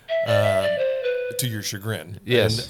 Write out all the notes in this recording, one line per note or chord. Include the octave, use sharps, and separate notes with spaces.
E5
D5
E5
D5
C5
B4